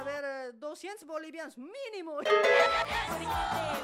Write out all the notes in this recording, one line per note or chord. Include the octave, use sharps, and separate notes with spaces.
G#4 A4 C5 D#5
B4 C#5 E5 A5
E5